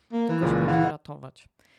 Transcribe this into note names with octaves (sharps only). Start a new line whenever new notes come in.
A#3
E3
C#2 A#2 C#3
E3 F5 F#5